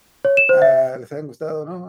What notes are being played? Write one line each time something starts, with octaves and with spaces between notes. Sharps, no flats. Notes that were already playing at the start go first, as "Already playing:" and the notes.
C#5
E7
C5
E5